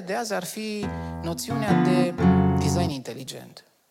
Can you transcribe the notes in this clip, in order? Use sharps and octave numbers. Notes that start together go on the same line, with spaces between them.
E2
C#3
D3 F3 B3
F2 C#3 F#3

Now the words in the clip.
de azi ar fi noțiunea de design inteligent.